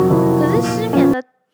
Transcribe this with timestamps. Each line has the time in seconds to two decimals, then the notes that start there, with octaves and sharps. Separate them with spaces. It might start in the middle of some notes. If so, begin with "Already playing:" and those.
Already playing: F2 C3 D#3 F#3 F#4
0.10 F2 C3 D#3 F#3 E4
0.52 A#2 F3
0.93 A#2 F3 C#4